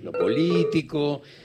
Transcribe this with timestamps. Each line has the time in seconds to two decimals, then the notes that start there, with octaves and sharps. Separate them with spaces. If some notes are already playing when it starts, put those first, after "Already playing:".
0.14 B4
0.20 A4
0.50 G#4
0.55 A4